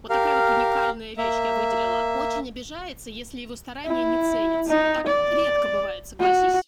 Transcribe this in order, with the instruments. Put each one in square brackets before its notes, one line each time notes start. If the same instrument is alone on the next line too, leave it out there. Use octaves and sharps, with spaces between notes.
[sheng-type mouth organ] G4 A#4 F5
A#3 E5
[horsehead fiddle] E4
D#4
D5
F#4